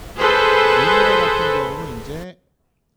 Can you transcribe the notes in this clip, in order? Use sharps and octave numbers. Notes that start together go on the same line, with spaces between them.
G#4 A4 B4 C5